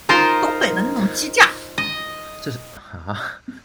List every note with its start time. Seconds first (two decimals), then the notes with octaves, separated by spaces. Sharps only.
0.09 D#4 F4 A#4 C5
1.78 D#5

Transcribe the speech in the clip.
东北的那种鸡架。这是啊，